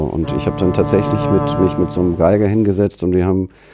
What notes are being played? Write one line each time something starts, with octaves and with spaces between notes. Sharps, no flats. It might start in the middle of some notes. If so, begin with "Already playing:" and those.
A1 D3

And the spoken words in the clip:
Und ich habe dann tatsächlich mit, mich mit so einem Geiger hingesetzt und wir haben